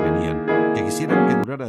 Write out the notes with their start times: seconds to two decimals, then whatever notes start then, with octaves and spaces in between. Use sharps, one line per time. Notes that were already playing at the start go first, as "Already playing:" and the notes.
Already playing: D#3 A#3 E4 G#4
0.48 D#3 A#3 E4 G#4
1.08 B2 F#3 A#3 C#4 G#4